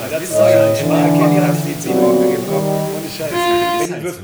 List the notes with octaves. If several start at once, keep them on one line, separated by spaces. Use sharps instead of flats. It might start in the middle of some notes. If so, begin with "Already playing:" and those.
A2 C#5 D#5
D3 E3
A#2 F#3 G3 B3 C4 F#4
D#3 G3
F4